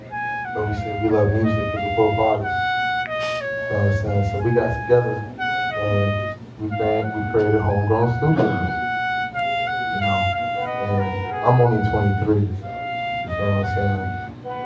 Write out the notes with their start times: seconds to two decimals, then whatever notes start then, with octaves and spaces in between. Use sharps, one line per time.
0.12 G#5
0.45 F#5
0.77 F5
1.10 C#5
1.44 D#5
1.76 F5
2.42 F#5
3.08 D#5
3.40 C#5
4.07 F5
4.40 G#5
5.39 F#5
5.72 D#5
6.71 F5
7.03 F#5
7.37 F#5
7.69 G#5
8.02 F#5
8.36 F#5
8.69 F#5
9.34 F5
9.67 F#5
10.01 F5
10.33 F5
10.66 D#5
10.99 A#4
11.31 G#4
11.65 F#5
12.64 F5
13.29 D#5
13.63 F#5
13.96 F#5